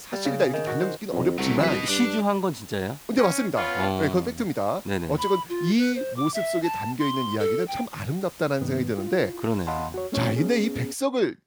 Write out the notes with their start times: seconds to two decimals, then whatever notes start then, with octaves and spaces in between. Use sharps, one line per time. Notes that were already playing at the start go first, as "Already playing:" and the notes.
0.13 G3
0.25 C#3
0.40 G#4
0.53 D#3
0.67 F#4
0.80 C5
1.12 F2
1.39 C2 F#3 A3
1.64 B4 D#5
1.88 G2 D4
3.17 C#4
3.57 B3 C#4 F4
5.18 B5
5.49 F4
5.79 B4
5.95 C5
6.17 D6
6.34 E5
6.63 A5
6.99 C6
7.39 A4
7.68 G5
8.61 G2 D#3 B3
8.98 E4 F4
9.67 D#5 F5 F#5 A5 B5 C6
9.94 F#4 C#5
10.12 A3 C4 C#4 E4 F#4 C#5
10.36 B3 C#4 G#4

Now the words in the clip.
사실이다 이렇게 단정짓기는 어렵지만 아, 근데 시주한 건 진짜예요? 근데 맞습니다. 어. 네, 그건 팩트입니다. 네네. 어쨌건 이 모습 속에 담겨 있는 이야기는 참 아름답다라는 생각이 드는데 그러네요. 자, 근데 이 백석을